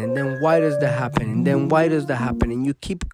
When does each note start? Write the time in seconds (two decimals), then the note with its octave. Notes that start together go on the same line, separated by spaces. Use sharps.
0.03 C5
0.17 G#6
0.52 D5
0.79 D3
1.23 B2
1.35 F3
1.53 E4
1.82 F4
2.20 A#3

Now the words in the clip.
and then why does that happen and then why does that happen and you keep